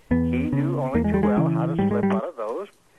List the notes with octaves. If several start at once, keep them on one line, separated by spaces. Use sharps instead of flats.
E2 B3
C#3
E2 A#3
G#3
G3
G#3
C#3 E3
G#2 G3
G#3
G3